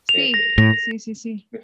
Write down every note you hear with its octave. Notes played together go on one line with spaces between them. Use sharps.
F7
A#6
A2 A#6